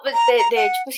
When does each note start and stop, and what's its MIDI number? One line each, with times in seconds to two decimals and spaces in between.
0.13 0.29 82
0.38 0.49 82
0.56 0.82 78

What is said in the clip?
pues, de, de, hecho, pues